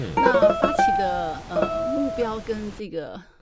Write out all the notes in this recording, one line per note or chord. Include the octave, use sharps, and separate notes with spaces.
A#4
B4
C#5
D#5
E5
E5
G5
D#5
E5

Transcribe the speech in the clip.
那发起的呃目标跟这个。